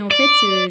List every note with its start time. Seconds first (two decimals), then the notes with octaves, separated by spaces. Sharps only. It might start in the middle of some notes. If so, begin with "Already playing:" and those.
0.11 D5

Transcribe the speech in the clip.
en fait, euh,